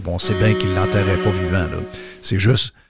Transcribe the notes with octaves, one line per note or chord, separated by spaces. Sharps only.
F#3 D#4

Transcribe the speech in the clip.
Bon, on sait bien qu'il ne l'enterrait pas vivant. C'est juste.